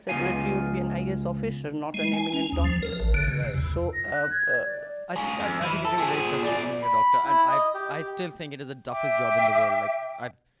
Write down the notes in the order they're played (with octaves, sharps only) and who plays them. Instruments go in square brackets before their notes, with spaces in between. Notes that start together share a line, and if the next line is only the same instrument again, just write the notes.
[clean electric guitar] C#2 B3 F4 F5 G#5
[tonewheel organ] G#3
G#5
C#4
D#2
F3
A#4
A1
D3
C#3
C3
E2
[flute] A#6
F#6
G#6
D5
[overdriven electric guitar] F4 G#4
F2
E3 E4
A4
F3 G#4
B3 D5
[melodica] B5
E4
D#5
G4
[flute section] E5 G5 D6